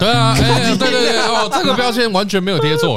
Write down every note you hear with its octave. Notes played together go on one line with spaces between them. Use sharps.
C3
F#3
A4
G3
G4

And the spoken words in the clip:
对啊，对对对，哦，这个标签完全没有贴错。